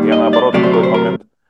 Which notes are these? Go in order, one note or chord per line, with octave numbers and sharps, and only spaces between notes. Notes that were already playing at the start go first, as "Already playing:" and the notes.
Already playing: D#2 D#3 G3 A#3
D#5
D5
D2 C3 F#3 A3 D5
C5
A#4
C5
A#4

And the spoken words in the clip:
Я, наоборот, в какой-то момент